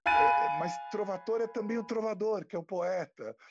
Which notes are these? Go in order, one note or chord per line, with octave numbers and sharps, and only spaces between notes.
F5 G#5 B5 F#6 A6 D#7